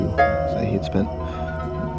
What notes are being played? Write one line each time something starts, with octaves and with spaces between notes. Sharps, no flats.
C#5 D#5 F5